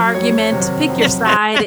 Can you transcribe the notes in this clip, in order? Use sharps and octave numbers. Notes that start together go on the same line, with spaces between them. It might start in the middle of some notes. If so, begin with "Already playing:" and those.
F2 C#5
C3 D#3 F#3
F2